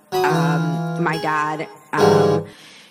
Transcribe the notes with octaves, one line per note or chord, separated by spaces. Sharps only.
F#3 B5 D#6
E3 F4
G#4
G#2 D3 E3 F3 G3 G#3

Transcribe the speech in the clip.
um, my dad um,